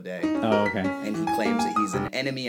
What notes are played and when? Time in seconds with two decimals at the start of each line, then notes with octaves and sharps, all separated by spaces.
0.23 D#4
0.35 C#4
0.52 A#4
0.66 B6
0.84 C#4
1.14 E3
1.27 G#5
1.45 A#3
1.59 G#5
1.76 D#6
1.93 F1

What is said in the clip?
day, Oh, okay. and he claims that he's an enemy